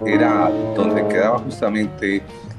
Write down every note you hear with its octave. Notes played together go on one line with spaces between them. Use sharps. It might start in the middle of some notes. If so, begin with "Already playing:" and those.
Already playing: A2
D#4
G#2 A3